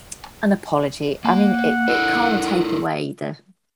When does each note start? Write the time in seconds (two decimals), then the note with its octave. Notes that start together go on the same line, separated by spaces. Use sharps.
1.25 A#3 F#5
1.88 E4 A4 A#4